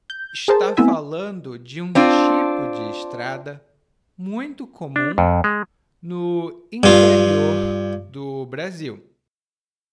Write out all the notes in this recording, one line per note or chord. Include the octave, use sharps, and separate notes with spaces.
G6
G#4 A#4 C5 A5
A3 B3 C4 E4 E5 G#5
C4 D4 F4
D4
F2
G#3
G2 F4